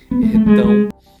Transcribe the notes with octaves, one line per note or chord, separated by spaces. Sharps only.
B3
A3
A3
G#3
G#3